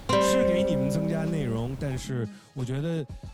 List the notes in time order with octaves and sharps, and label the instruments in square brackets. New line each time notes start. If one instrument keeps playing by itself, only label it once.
[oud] G3 C4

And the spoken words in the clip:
是给你们增加内容，但是我觉得